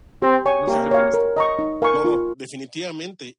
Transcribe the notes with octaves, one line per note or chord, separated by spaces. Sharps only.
C4 G4
C#5 G#5 C#6
A#3 G4
C#5 F5
A#4
D#5 A#5 C#6
D#4
A#4 F5 G#5 C#6
F4